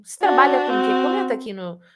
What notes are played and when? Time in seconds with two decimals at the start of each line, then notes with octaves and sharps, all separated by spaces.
0.23 D4 F#4
0.69 C4 F#4